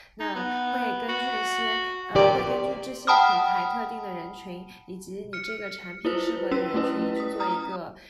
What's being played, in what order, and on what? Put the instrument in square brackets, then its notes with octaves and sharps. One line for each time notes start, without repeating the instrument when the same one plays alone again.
[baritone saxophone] D#4
B3
F#4
[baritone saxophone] A#2 [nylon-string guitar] G4 D5
[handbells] F#5 G5 A5 B5 D#6 F6
[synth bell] F6 C#7
E4 F4 B4 C5
C#4 E6 B6
A3 C#4 E4 B4
D#6 B6
A#5 D#6 F6